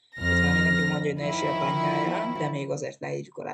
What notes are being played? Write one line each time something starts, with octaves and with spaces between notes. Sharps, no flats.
F2 F6 A#6
D#3 F3 E4